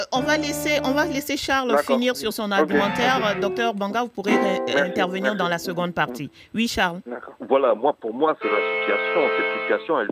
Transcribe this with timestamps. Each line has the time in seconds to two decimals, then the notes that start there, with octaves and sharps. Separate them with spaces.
0.16 D#2 D4
2.72 E1 D3 F3 F#3 B3 F5 G#5 A5
3.32 F#4
4.28 B3 E4 G4 A#4 C5
8.42 D#3 A3 D#4 A4 C5